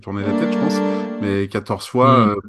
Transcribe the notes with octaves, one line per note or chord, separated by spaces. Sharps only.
G3 A3 A#3 D4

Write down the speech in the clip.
tourner la tête, je pense. Mais 14 fois, mm.